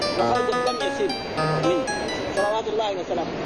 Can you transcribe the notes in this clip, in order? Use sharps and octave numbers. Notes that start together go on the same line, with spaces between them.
D5
A#2
B3
B3
D#5
C#4
G5
D#3
C4
G#5
B5
C#5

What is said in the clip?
وخرج الدم يسيل منه. صلوات الله وسلامه.